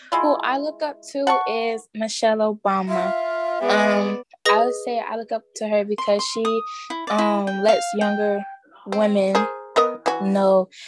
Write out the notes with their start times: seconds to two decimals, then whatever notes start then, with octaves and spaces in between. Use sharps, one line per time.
0.12 G#3 E4 F4
1.27 F#5 A5 C#6
2.88 F4 E5 F5
3.61 G#3 B3 G#4 D5
4.45 G#4 B4 D#5 D#6 A#6
5.98 C6
6.19 C6
6.45 D#6
6.90 E4
7.07 D5
7.18 E4
7.47 G5
7.68 F5
8.01 G5
8.92 C4
9.35 G#4 A#4 C5
9.76 B3 A#4 D#5
10.06 E3 F#4